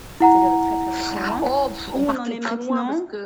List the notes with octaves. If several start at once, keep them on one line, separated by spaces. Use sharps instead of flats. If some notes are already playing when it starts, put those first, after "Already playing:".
E4 F#5 A#5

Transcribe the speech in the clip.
c'est-à-dire de très très très, loin, oh, on où on en est maintenant,